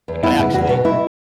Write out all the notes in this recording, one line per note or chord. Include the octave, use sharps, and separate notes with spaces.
E2
B3 E4
C#3 E4
E2 F#4
B2 F#4
B2 E4